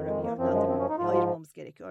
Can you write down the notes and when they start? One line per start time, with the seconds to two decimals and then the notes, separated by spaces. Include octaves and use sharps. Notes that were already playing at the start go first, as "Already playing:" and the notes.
Already playing: F2 D#3
0.08 G#3
0.23 A#3
0.38 F#2 F3 C4
0.54 G#3
0.68 C4
0.79 C#4
0.89 D#4
0.98 G#2 F3 F4
1.14 F4